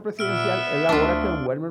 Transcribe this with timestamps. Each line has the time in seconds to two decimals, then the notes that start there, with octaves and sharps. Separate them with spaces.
0.19 A#2 B3 E5 E6 F6 D7
0.89 D2 D4 F4